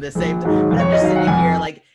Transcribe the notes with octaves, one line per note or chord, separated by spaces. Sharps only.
A#1
G#2 D#3 F#3
F2
C#5
D#5
D#3 F#3 F5
F#5
F2 G#5